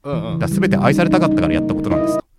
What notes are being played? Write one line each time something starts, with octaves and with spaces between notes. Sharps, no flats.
E3
C#3
G3
C#3
D#4
D#4
D#4
A#3
A#3
E4 D#5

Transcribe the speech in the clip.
うん。うん。だ全て愛されたかったからやったことなんですと。